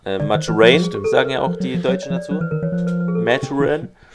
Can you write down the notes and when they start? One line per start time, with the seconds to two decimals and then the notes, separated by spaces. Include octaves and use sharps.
0.20 D3 D5
0.34 D#3 C5
0.48 E3 B4
0.62 F3 C5
0.73 G#4
0.84 G#4
0.94 G4
1.04 A4
1.14 A#4
1.25 B4
1.36 C5
1.47 F3
1.60 F#3
1.74 F3
1.88 F#3 C#5
2.03 D5
2.10 F3
2.16 D5
2.31 F#3 C5
2.40 E3 B4
2.51 D#3 A#4
2.62 E3 C#5
2.72 F3 C5
2.87 B4
3.00 B4
3.08 G#4
3.15 A4
3.28 G4
3.43 C#4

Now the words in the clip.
Äh, stimmt. sagen ja auch die Deutschen dazu. Majoran.